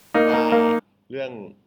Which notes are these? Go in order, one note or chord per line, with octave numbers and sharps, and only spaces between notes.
A#3 D#4
A#3
A#3